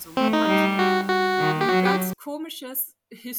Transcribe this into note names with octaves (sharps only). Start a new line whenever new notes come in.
A3 C4
D#4
G3
F#4
F#4
D#3
G4
F#3 F#4
G4